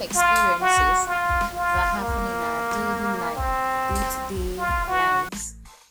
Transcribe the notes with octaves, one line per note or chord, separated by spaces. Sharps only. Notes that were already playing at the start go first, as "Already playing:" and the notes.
F4
F#4
F4
F4
A#3
C4
F4
F#4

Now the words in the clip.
experiences that happen in our daily life, day to day lives.